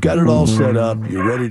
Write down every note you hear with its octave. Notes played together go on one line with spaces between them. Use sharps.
E2
F3
A#2
E2
A2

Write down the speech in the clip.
got it all set up. You're ready